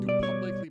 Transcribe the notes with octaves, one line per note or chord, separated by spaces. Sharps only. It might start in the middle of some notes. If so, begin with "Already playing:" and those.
Already playing: B2 G3
D5
C#5